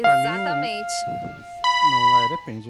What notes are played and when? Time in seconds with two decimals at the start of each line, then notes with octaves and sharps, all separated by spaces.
0.04 F5
1.64 B5